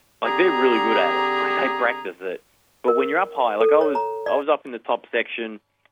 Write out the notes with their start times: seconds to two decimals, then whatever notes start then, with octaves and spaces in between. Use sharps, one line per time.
0.24 D3 C4 G4 G#4 A#5
2.88 A#4
3.61 A4
3.81 C#5
3.95 A#5
4.26 D5